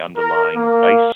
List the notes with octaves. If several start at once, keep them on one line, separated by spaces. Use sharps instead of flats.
A#4
A#3